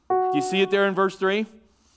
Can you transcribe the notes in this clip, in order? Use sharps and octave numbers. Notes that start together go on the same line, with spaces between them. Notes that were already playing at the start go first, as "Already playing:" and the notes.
F#4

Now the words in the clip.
Do you see it there in verse 3?